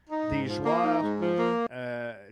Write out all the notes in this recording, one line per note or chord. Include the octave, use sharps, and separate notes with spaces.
D#4
G#2
F3
A#3
D#4
G#2
F3
A#3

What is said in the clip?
des joueurs euh,